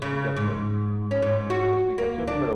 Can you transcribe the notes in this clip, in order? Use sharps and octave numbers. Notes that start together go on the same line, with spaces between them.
C#3
G#2
C#4
G#2
F#4
A#3
D4